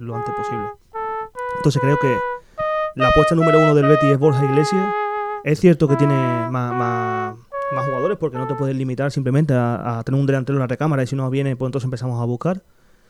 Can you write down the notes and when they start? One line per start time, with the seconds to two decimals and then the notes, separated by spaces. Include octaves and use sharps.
0.12 G#4
0.95 A4
1.36 B4
1.77 B4
2.59 D#5
3.01 D#5
3.41 E5
3.83 D#5
4.24 G#4
5.89 E4
6.71 F#4
7.54 C#5
8.35 A4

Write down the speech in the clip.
lo antes posible. Entonces creo que la apuesta número uno del Betis es Borja Iglesias. Es cierto que tiene más, más jugadores porque no te puedes limitar simplemente a, tener un delantero en la recámara y si no viene, pues entonces empezamos a buscar.